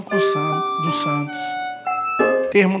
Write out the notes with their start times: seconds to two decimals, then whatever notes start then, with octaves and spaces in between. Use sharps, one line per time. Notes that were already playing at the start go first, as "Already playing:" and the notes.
0.11 G4 D#5 D6
0.52 C#4
0.87 D4 E4
1.29 F#5
1.87 F#5 E6
2.19 C4 G#4 C5 D#5 D6 D#6